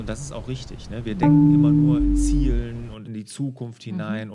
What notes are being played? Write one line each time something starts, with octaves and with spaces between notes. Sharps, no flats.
D#3 D4
F#1